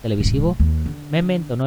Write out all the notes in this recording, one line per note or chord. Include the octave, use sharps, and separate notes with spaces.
D#1 G#2
D#2
D3